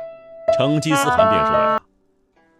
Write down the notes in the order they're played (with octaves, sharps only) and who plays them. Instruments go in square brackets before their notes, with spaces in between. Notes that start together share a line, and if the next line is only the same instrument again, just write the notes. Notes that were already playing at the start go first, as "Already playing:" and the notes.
Already playing: [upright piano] E5
E5
[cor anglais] C#4
B3
[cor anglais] A3 [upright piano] E5
[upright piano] D#5